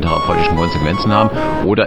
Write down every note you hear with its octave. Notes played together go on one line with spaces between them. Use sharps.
C#6
G#4
B5
C#6
C#4
D#4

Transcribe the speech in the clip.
therapeutischen Konsequenzen haben, oder